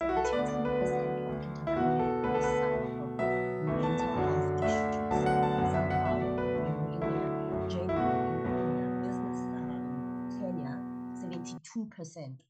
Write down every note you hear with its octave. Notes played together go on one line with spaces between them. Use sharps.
E4
F#4
A4
B4
D2 D3 B3 D5
D5
B4
D2 D3 F#3 B3
D2 D3 A3
E4
E2 B2 B3 F#4
A4
D2 D3 B3 B4
A4
B4
B2 A3
B2 F#3 B3 E5
E2 E3 A3
A5
A5
F#2 D3 F#3
D2 D3 A3 E5
D2 D3 F#3 B3 A5
F#5
A5
F#2 D3 B3 F#5
E5
F#5
B2 F#3 A3 E5
D5
B4
D2 D3 A3
D2 D3 F#3 A3 E4
F#2 F#3 A3
E4
E2 B2 A3 F#4
E2 B2 F#3 B3